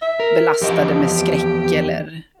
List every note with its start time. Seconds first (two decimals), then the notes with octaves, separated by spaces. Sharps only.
0.02 E5
0.20 A#4
0.61 E2 F3 G4 D#5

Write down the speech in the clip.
belastade med skräck eller